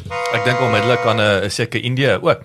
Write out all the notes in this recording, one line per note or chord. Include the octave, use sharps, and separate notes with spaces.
B4 F5 A#5 C6 C#6 D#6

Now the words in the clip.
Ek dink onmiddellik aan 'n uh, seker Indië ook nê.